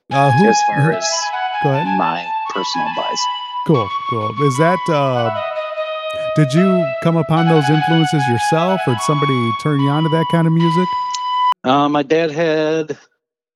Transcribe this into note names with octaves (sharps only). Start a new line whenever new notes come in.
G#5
E5
G#5
B5
G#5
F#5
G#5
A5
G#5
A5
C#6
B5
G#5
A5
B5
C#6
C#6
C#6
C#6
C#6
B5
F#5
E5
D#5
D#5
D#5
E5
F#5
G#5
F#5
G#5
F#5
G#5
F#5
G#5
G#5
E5
F#5
G#5
B5
C#6
B5
B5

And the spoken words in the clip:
uh, who? as far who- as go ahead. my personal buys. Cool. Cool. Is that? uh Did you come upon those influences yourself, or did somebody turn you on to that kind of music? Uh, my dad had